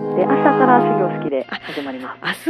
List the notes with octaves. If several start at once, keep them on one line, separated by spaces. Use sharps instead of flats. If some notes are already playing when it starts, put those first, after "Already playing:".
Already playing: D#3 G#3 B3
G#4
F4